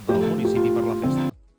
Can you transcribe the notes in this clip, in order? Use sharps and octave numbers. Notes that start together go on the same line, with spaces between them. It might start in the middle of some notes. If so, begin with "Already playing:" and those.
A2 F3 G4
A4
G4
F4
D3 F3 C4